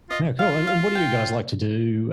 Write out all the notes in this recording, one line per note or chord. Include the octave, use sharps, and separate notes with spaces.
F4 D#5
F4 F5
F5
G5